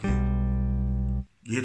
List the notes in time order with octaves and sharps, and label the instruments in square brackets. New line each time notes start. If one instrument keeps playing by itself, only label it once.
[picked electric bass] B1 G3